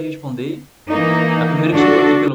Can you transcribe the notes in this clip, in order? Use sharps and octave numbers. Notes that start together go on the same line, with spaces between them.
E3 A#3 D#4
D4 F#4 A4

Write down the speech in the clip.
a responder? A primeira que chegou aqui, pelo